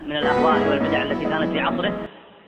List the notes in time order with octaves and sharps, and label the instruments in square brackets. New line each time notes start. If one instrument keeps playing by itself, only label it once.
[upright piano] C#2 [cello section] F#4 B4
[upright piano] B3
[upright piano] G#2 [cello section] E4 G#4
[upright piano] C#4
[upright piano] G#2 [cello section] B3 E4
[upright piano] G#3
[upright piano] B1 [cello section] B3 E4
[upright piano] G#3
[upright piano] E2 [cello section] F#3
[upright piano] C#4
[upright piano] B1 [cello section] E3
[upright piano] G#3